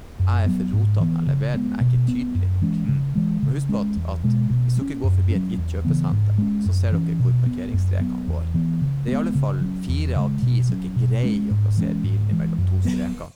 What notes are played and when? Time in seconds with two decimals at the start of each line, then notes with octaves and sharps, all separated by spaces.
0.19 F#2
0.46 F#3 B3
0.73 G#2
1.00 E3 B3
1.27 C#3
1.54 G#3 B3
1.81 B2
2.08 B3
2.35 F#2
2.62 E3 G#3 C#4
2.88 C#3
3.15 E3 G#3
3.42 C#3
3.69 G#3 C#4
3.96 E2
4.24 B2 G#3
4.50 B2
4.77 G#3
4.82 C#4
5.04 F#2
5.31 F#3 C#4
5.58 E2
5.85 C#3 E3 B3
6.12 G#2
6.38 G#3 C#4
6.66 F#2
6.92 E3 C#4
7.20 B2
7.46 B3
7.73 F#2
8.00 F#3 B3
8.27 E2
8.54 E3 B3
8.81 C#3
9.08 G#3 B3
9.35 C#3
9.61 F#3 C#4
9.88 E2
10.15 C#3 G#3
10.42 B2
10.69 F#3 C#4
10.96 B2
11.23 G#3 C#4
11.50 G#2
11.77 E3 G#3 C#4
12.03 G#2
12.31 E3 G#3
12.58 F#2
12.85 F#3 B3